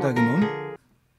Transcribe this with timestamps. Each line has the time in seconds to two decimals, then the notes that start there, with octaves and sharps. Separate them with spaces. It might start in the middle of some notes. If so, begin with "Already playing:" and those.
Already playing: D3
0.16 F3 A#4
0.42 D3 G#4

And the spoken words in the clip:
du da genommen?